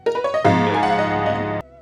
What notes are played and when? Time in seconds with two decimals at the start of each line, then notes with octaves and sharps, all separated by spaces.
0.06 A#4
0.15 B4
0.24 C#5
0.34 D#5
0.44 G#2 F3 F5
0.74 G#5
0.83 F#5
0.90 F5
0.99 D#5
1.26 D#5